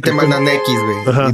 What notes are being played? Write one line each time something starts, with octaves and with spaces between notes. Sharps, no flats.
G#4 C5 A5 C6